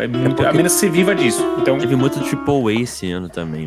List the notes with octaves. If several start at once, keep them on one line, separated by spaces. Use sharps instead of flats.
E4 F#4
D#4 F4
E4 F#4
F4 G4
E4 F#4
D#4 F4
D#4 F4
D4 E4
C#4 D#4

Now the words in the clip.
É muito. porque- A menos que você viva disso. Então. Teve muito A esse ano também.